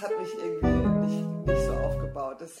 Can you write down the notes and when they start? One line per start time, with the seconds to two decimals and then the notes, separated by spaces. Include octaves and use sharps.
0.10 A4
0.61 A#1 E2 C3 B3 D5
0.84 E3 G#3
1.45 G1 C3 C#5